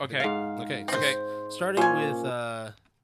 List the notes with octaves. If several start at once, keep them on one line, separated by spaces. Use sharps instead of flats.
G#2 F5
C4 C5
A#2 C#4 C5 G#5